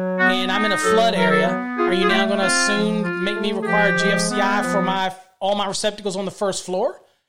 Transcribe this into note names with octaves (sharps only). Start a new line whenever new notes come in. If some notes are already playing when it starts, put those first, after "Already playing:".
Already playing: F#3
B3 F#4
D#4
F#3 A4
F#3 A#4
A4
B3
F4 G#4
G#4
A3 G4
C4 F4
F3
F4
A3
G#4
F3 G4
G#3
B3
F3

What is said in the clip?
and I'm in a flood area, are you now going to soon make me require GFCI for my all my receptacles on the first floor?